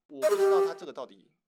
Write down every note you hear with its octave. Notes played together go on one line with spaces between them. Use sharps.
D#5
G#4
G4